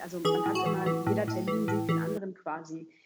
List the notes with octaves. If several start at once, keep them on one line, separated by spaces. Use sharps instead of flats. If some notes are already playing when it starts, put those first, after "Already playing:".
E3 G#4
A2
F#4
E3
E3
A2
A2
E3
A2
E3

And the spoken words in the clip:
Also man hat immer, jeder Termin sieht den anderen quasi.